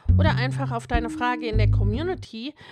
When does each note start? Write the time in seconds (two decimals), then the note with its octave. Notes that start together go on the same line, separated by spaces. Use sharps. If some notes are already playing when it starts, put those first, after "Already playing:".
0.09 F#2
0.26 C3
0.94 D#4
1.53 G#1
1.94 G1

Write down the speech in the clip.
oder einfach auf deine Frage in der Community,